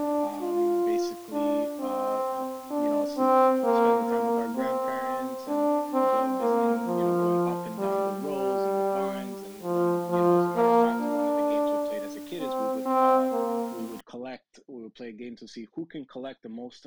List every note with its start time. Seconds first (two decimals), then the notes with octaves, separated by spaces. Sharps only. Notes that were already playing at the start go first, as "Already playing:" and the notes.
Already playing: D4
0.41 F4
1.32 D4
1.79 C4
2.71 D4
3.18 C4
3.63 A#3
4.10 A#3
4.56 C4
5.48 D4
5.94 C4
6.41 A#3
6.87 F3
7.78 G3
8.25 G3
9.63 F3
10.09 F3
10.56 A#3
11.01 D4
12.40 C4
12.86 C4
13.32 A#3